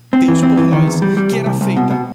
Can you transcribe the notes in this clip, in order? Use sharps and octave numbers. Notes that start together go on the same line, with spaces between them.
C4
E3
C4
E3
D#3
E2
G3
G3
C2
C2
C2
B2
B2